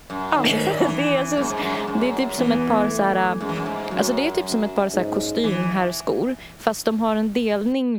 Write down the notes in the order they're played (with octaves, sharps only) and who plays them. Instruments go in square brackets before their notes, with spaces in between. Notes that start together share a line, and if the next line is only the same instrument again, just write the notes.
[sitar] F#2
[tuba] D#3
[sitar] F#2
E3
[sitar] F#2 [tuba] G#3
[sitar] G#2
F#2
G#2
F#2
[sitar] E3 [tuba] B3
[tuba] A3
[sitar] F#2 [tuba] G#3
[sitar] E3
F#2
G#2
[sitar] F#2 [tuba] F#3
[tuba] G#2
[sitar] E3